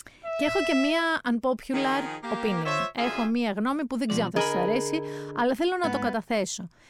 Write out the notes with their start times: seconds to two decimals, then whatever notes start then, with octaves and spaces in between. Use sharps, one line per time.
0.24 E5
1.74 D#3 F3 D#4 G#4
2.22 A#3 G4
2.65 F4 C5 C#5 E5
2.97 F#2 D3 F4 G#4 E5 G#5
4.10 B2 F3 D5
4.36 D3 G#4 A#4 D#5 B5
5.84 G#2 B3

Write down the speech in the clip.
Και έχω και μία unpopular opinion. Έχω μία γνώμη που δεν ξέρω αν θα σας αρέσει, αλλά θέλω να το καταθέσω.